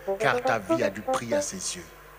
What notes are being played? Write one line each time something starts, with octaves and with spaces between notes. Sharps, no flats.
G3
A3
B3
C4
E4
D4
C4
D4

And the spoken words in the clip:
car ta vie a du prix à ses yeux.